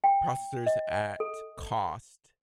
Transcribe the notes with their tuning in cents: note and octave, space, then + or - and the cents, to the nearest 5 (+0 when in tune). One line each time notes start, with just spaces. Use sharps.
G5 +15
D#5 +20
A4 +0